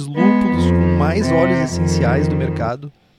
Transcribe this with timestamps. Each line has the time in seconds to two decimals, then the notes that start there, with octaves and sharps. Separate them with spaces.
0.16 G#3 B3
0.54 F2
1.21 C3
1.74 F2 D#3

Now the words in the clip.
lúpulos com mais óleos essenciais do mercado?